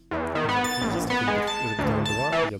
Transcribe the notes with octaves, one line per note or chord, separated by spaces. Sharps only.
E2
D#3
B3
A6
A#1
B3
G#3
A5
D2
A5
E3